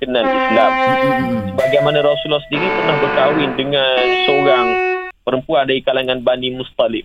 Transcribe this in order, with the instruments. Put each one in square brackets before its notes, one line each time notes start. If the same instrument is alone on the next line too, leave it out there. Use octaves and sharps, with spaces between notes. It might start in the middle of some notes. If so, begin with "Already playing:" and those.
[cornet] C4
[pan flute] E5
[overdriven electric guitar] C2 A4
F#4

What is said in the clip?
kenal Islam. Mm-mm. Sebagaimana Rasulullah sendiri pernah berkahwin dengan seorang perempuan dari kalangan Bani Mustalik.